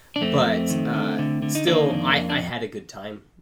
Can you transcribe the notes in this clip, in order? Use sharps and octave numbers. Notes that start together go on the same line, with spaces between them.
D4
F2 A3 C4
F2
D#3
D3
D3
D3
D#4
D#3 A#3 D4
F2
F2
D4